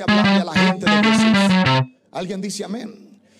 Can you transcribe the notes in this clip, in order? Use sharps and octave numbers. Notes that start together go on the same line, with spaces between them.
G#3
G3
F#3
G#3
A3
A3
G3
F#3
C3